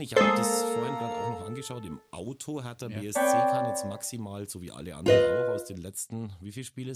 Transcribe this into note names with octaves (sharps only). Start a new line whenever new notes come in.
G#3 A#3 A4 C5 A#5
C4 B4 C#5 D5 G5 A5
F4 B4 D#5